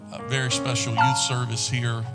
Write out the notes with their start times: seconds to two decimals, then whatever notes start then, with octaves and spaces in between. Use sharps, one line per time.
0.97 F5 A5 A#5 F6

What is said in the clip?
a very special youth service here.